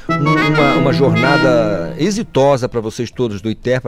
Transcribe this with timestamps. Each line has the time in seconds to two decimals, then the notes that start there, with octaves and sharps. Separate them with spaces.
0.09 E3 E5
0.26 D#4 C#5
0.36 F#4
0.42 D#4 G#4
0.54 A#4
0.58 B3 G#4
0.75 E3
0.91 E3
1.07 E3
1.15 G#4
1.24 D#4 A#4
1.41 E3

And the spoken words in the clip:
um, uma, uma jornada exitosa para vocês todos do ITERPA.